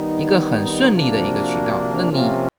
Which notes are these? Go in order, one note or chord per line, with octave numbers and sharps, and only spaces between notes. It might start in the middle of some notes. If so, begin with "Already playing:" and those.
Already playing: D#3 G3 B3 D#4
C3 F3 A#3 D4 F#4
C3 F3 A#3 C#4 F4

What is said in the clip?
一个很顺利的一个渠道。那你